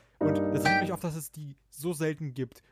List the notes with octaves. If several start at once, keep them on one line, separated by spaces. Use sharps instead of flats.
G2 G3 A#3 D#4
G4 G5